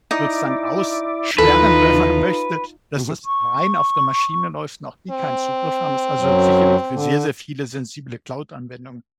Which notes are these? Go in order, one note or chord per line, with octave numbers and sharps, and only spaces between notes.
D#4 E4 D5 D#6
D#2 E3 D#4 F4 A4 B4
C#6
C4
F#2 F#3
D3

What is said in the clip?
sozusagen aussperren, wenn man möchte, dass mhm. das rein auf der Maschine läuft und auch die keinen Zugriff haben. ist also sicherlich für sehr, sehr viele sensible Cloud-Anwendungen